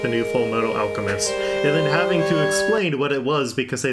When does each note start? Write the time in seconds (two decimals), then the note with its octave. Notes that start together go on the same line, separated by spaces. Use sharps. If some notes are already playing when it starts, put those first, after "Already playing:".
Already playing: G#3 A#4
1.25 G3 C5
2.20 C#5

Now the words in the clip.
the new Full Metal Alchemist, and then having to explain what it was because they